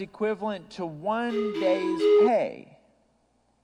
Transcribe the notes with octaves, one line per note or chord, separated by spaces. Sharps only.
G#4
E4
G#4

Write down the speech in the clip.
equivalent to one day's pay.